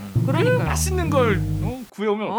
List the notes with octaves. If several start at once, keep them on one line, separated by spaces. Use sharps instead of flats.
A#2 C#3 E3 F3
D#2
G2 D#3
G1 D#3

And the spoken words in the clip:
음. 그러니까 맛있는 걸 어, 구해오면 어?